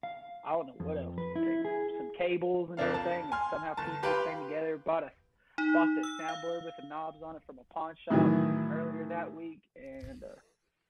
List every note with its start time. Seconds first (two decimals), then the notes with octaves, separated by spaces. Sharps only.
0.03 F5
0.80 F2
1.18 B4
1.36 E4
1.65 G#4
2.77 F2 A#3 D4 F5
2.94 A5
3.32 G#5 C6 F6
3.77 G1 A5
4.03 G4 B4 F5 G5 B5 C6
5.58 D#4
6.03 E6
6.29 F5
8.10 A2 D#3 E3 F#3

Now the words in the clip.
I don't know what else. Would take some cables and everything, and somehow piece this thing together. Bought a bought the soundboard with the knobs on it from a pawn shop earlier that week and uh,